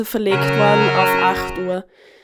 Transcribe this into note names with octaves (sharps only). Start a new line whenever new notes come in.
C#3 F#3 C#4 A#4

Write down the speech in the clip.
er verlegt worden auf 8 Uhr.